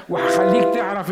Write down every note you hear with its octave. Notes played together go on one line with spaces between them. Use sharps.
E4 F4 G4 B4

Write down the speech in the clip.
وهخليك تعرف